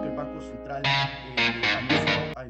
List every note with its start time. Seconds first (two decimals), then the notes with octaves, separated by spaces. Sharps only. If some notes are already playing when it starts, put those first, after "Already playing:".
Already playing: G#3 C4 D#4 G#4
0.85 C#3
1.38 A#2
1.63 G#2
1.90 G2 D#3 A#3 D#4 G#4
2.07 G2